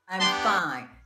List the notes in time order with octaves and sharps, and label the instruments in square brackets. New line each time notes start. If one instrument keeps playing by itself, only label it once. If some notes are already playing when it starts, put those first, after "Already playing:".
[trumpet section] B3 D4 G4 A5 C6